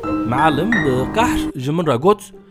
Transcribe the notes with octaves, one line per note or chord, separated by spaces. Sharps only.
G#2 E6
G#2
G#6
G#1
G#1 A#6
G#1
G#2